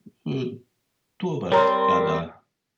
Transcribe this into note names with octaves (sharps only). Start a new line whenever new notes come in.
G3 C4 A#4 C#5 A#5 C6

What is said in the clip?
To var kādā